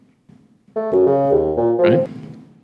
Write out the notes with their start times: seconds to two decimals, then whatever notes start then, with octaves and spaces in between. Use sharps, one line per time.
0.76 A3
0.92 F#2
1.06 C#3
1.32 D#2
1.57 A#2
1.79 F3
1.93 C4